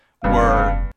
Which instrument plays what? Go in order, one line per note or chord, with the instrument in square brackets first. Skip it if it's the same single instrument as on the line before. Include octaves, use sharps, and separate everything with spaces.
[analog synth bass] F1 [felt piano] G2 C#3 B3 [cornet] F5